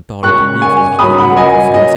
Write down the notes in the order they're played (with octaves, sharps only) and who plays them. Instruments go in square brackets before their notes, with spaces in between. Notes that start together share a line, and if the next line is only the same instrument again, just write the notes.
[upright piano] C#3 G#3 C#6 F#6
G#5 C#6
C#3 F#3 B5 D#6
F#5 B5
D#5 G#5
C#3 F#3 D#5